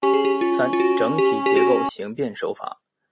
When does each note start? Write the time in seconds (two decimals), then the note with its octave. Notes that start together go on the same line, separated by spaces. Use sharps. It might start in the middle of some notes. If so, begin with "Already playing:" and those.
0.03 C#4 G4
0.14 G#4
0.25 G4
0.41 F4
0.73 F4
0.80 F#4
1.18 G4
1.46 G4
1.56 F#4